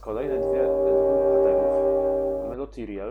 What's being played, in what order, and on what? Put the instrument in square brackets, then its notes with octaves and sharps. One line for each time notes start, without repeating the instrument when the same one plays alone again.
[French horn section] D#2 C#4 G4